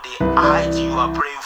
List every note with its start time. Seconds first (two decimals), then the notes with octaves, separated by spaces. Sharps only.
0.20 C2 B4
0.43 E3 D5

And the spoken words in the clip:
the height you are praying